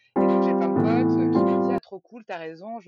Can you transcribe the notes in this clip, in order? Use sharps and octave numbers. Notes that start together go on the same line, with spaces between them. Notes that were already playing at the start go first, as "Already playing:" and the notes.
G3 C4 F4
A2 E3 B3
G3 C4 F4